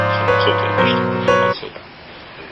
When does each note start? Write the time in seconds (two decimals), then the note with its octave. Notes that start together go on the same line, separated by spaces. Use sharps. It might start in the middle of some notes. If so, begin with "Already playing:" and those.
Already playing: G#2 F3 C5 D5
0.28 B4 C#5
0.78 B2 F#3 A#4 C5
1.28 B4 C#5